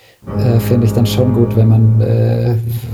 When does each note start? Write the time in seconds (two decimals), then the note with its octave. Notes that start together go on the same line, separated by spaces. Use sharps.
0.24 A1 G#2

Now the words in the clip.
äh, finde ich dann schon gut, wenn man äh,